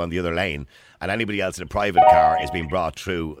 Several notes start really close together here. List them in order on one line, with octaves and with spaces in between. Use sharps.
F#5 D#5 A#5